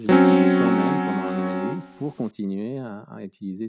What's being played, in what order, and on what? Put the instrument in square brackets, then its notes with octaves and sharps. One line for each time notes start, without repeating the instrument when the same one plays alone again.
[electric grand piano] F#3 C4 C#4